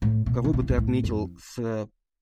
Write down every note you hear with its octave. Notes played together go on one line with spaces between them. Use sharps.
A2
B2
E3
D3
C3
B2
A2
F2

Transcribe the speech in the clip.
Кого бы ты отметил с